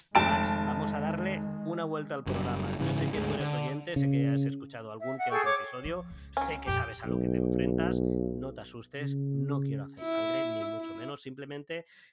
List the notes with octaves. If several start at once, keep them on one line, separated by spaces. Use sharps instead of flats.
F1 D#3 G#3 A5 D7
F#1 F#2 G3
F#1 G#2 C#3 E3
D2 G#2 G#3
D3
C#3
E5
F#5
G#4 A4 G5 C#6
C#5 D6
F3
C#2
F#3 C#4
F2 A#2 G4
B1
C#3
E4
E4